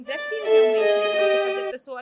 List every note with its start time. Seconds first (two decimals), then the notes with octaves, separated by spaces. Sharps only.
0.09 D5
0.45 A4 E5
0.80 G#4 D#5
1.16 G4